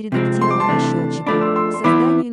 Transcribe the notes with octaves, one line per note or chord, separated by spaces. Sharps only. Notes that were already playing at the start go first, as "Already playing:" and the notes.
C3 F3 G#3 C4
C6
D6
A5 C6
C3 E3 A3 D4
F3 A3 D4 B5 D6
C6 E6
C6 E6
C6
E3 B3 E4 B5 D6